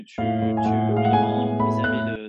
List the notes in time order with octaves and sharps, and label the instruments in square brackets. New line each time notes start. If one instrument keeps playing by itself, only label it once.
[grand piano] A2 F5
A2
G#5
A2 F#5
G#3
F5
F#5
A2 G#5
B3
A2 B5
A2 F#6